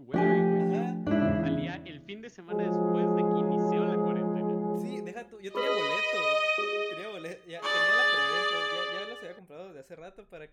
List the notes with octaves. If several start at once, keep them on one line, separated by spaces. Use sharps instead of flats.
F3 A3 D4 G4 G#5
G#2 D4 E4
E2 C#3
F3 F#3 G#3 G#4
G#4 B4 D#5 B5
D#7
G#4
G#4 D5